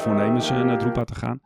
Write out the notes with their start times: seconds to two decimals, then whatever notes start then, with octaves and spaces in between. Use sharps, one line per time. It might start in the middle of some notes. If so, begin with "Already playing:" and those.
Already playing: C3 D#3 A3
0.37 A#2 F3 A#3 G4